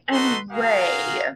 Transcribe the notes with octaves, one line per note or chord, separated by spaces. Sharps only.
D#4 F#4 A4 B4 C6
F#4 G#4 A#4 F5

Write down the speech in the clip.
and Ray.